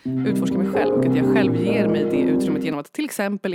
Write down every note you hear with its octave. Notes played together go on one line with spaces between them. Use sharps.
C3
D#3 G3
G3
A#3 D4 G#4 C5
C3
G3 D4 G4 A#4
A#2
G#3 D#4 A#4 D5
F3
C4 F4 A#4 D5
G3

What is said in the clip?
utforska mig själv och att jag själv ger mig det utrymmet genom att till exempel